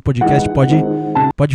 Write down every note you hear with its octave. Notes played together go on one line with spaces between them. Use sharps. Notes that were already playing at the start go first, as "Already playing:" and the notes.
E3 G#3 D#4 F#5
D#3 G#3 C4 D#4
C#3 A5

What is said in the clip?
podcast, pode, pode